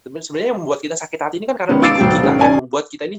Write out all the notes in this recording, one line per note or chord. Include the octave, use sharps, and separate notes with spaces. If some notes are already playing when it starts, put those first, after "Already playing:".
D#3 G#3 B3 C#4
F5 D6 E6 A6 C7 D7
D2 B2 F#3 G5
D#3 C#4 G#4
C#4 D5 G#5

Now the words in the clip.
Sebenarnya yang membuat kita sakit hati ini kan karena ego kita, yang membuat kita ini